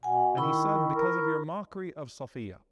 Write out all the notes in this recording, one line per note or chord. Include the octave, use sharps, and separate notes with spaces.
B2 F#5 G#5
D#3 E4 B5 C#6
A#4